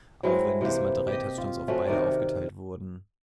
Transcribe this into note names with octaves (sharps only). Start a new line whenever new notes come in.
F#3 G#3 C4 E4
C3 E3 A#3 C5
G4 D#5
F4
A3 C4 C#4 F#4
C3 D#3 A#4 D5